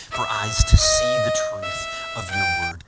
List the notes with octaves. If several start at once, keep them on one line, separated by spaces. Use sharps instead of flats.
E5
D#5
E5
G5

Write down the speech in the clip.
for eyes to see the truth of your word